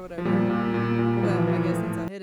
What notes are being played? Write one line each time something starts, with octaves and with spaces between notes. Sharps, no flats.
F3
A#2 G3
A#2
A#2
A#2
G3
E3 F3
E3
A2